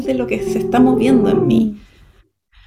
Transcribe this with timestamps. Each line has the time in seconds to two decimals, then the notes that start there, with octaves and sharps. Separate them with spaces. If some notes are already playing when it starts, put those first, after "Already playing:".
0.05 G4
0.16 C3 F#4
0.39 G4
0.47 F3 A3 F#4
0.77 C3 G#4
0.93 A4
1.08 F3 A3 G4
1.24 G4
1.33 F#4
1.39 B2 F4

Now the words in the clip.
de lo que se está moviendo en mí.